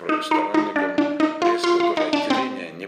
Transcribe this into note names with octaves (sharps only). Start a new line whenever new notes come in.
D#4
D#4
D#4
D4
D4
D#4
F4
F4
F4
D#4
D4
C4